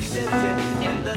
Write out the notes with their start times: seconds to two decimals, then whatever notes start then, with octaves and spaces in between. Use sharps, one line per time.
0.11 B2
0.32 C#2 B3
0.53 B2
0.74 C#2